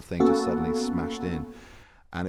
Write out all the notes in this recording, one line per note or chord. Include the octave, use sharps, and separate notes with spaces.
A#3 B3 C#4 F#4 A4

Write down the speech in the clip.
thing just suddenly smashed in. And